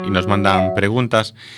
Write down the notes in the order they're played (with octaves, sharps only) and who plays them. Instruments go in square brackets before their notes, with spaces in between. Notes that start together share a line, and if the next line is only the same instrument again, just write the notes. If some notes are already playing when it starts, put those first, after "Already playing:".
Already playing: [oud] F#3
[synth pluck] F#5
E5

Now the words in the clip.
y nos mandan preguntas,